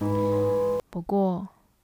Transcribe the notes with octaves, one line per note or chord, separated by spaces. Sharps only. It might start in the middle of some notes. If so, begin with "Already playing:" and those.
G#2 E3
G#3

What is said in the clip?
不过，